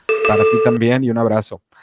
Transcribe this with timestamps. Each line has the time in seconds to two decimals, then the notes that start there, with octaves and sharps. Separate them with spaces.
0.09 A4
0.25 A4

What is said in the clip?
para ti también y un abrazo.